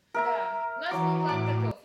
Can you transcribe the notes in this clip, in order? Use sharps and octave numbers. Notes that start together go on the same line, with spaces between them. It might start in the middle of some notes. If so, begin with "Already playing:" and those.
A#4 E5 A#5
E3 F#3 D6
A2 D6